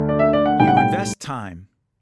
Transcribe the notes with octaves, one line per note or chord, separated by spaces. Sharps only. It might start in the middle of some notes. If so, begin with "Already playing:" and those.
Already playing: D2 D3 A3 D4
D5
E5
D5
F#5
B1 A2 G3 G5
F#5
G5